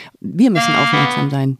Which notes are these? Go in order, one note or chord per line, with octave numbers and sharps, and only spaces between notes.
A#3 F5
B3